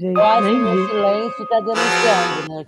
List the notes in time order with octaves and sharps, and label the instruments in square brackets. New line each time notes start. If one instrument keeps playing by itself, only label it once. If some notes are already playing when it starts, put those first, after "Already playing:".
[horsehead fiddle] C5 C#5 [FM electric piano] D#6
[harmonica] F3 F#3 B3 [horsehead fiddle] F#4 G#4